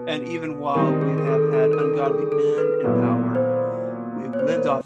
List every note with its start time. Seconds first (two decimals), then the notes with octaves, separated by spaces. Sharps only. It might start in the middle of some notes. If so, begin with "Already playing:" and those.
Already playing: B2 B4
0.75 D#3 G3 C4 D#4 A#4
1.01 G#4
1.18 A#4
1.27 A4
1.53 A4
1.73 A#4
1.79 A4
2.06 G#4
2.32 A4
2.58 B4
2.84 A#2 F#3 B3 E4
3.35 C5
4.33 C#5
4.39 C5
4.57 A#4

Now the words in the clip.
And even while we have had ungodly men in power, we've lived off